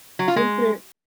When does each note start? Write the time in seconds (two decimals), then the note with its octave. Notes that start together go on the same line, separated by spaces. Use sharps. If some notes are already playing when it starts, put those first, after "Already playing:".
0.19 F#3
0.28 F4
0.36 G#3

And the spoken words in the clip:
Siempre